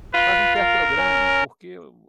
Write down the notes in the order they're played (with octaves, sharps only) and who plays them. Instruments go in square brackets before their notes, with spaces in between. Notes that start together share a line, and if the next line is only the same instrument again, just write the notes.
[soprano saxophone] F4 [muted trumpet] B4
[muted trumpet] A#4
[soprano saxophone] C#4